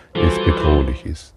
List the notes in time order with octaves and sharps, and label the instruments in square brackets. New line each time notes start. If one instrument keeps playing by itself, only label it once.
[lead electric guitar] E3 [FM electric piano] G3 D6 A6 [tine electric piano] F4 F#4 A4 [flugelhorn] C5